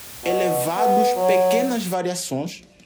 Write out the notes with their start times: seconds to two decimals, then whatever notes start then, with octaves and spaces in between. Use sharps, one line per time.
0.23 B2
0.76 B3
1.16 F#3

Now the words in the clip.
elevados, pequenas variações